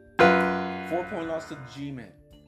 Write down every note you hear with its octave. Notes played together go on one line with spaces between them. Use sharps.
F#2 F4 B4